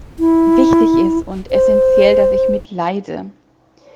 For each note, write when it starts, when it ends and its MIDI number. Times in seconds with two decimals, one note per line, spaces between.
0.19 1.18 64
1.51 2.56 72